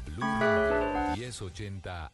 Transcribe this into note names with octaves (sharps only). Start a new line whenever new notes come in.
A3 G5 B5 C#6 G#6
G#4 E5 D6 F#6 B6
C#5
D4 B4 A5
C5 A5
D4 F#5